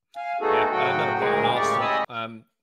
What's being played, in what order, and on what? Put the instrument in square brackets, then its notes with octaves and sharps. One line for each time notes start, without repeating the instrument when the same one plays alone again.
[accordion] F5 G#5
A3 B3 D#4 F#4 G#4 A4
A2 C#3 F#3 F#4 F#5 G5
D2 A#2 G#3 G#4 A#4
A2 C#3 G4 D5 C#6
D#5 G#5 B5 D#6 E6